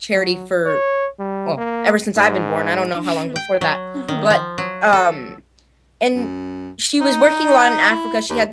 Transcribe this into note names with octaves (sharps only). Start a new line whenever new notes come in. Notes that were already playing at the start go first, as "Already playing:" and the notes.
F#3
C#5
G3
A#3
G#2
G5
F#3
D#3
F3
F#3
A4
F#2
D#4
E4
D#2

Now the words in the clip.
charity for well ever since i've been born i don't know how long before that but um and she was working a lot in africa. She had